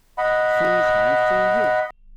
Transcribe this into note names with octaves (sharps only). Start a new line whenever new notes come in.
D#5 F#5 B5